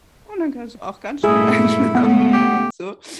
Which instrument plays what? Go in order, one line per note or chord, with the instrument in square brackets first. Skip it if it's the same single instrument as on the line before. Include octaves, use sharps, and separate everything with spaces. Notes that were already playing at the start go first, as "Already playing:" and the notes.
[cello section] G2 A#2 A3 [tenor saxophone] E4 [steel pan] G#4
[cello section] C#3 G#3 A3 [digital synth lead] B3
[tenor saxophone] G4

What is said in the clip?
und dann kannst du auch ganz schnell einschlafen und so.